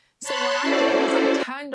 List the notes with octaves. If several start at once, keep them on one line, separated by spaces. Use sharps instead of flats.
C#5 A5 B5 C6 F#6
C#4 E4 F#4 A4 C5 D5